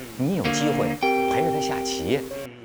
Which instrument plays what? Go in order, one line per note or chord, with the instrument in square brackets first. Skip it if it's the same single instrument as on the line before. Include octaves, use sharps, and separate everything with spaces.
[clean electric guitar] D3 A#3
[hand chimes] C4 G4 A#4 [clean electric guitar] G5
[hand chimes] C#5